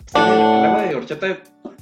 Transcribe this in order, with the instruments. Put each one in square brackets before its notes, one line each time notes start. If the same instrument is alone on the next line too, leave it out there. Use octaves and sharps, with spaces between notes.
[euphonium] A2 [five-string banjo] D4 [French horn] A4 [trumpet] F#5